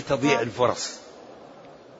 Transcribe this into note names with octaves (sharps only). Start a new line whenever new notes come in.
A#3